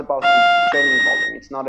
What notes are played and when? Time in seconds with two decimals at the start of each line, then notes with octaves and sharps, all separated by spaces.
0.23 F5
0.74 A#6